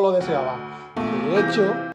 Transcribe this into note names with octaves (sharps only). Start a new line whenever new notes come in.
D2
E2 A#2 A3 A#3
C3 E3 F4 D6 G6 A#6